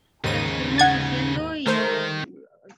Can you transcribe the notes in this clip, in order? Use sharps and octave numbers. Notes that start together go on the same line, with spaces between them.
D#2 G#2 C#3 D#4 D#7
F#5 G#6 A6
D#3 A3 A#4 C5